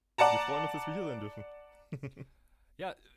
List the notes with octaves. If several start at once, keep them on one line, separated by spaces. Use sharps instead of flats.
D5 F#5 A5 A#5